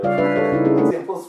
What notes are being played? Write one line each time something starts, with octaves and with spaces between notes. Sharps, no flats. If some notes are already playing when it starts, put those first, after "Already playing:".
C#3 G3 F4 C#5 D5 F5
D4 B4 E5
G4 A4 C#5
C#3 D#4 E4
A#3 C#4 E4 G#4
A3 D4 A4 F#5